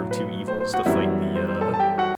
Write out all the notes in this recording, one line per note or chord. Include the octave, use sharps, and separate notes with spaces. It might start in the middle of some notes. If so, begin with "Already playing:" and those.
Already playing: B1 A2 F#3
B4
C5
C5
F#4 F#5
F#2 E3 G3 B3 E4 E5
C5
C5
A4 A5
A5
G4 G5
F#4 F#5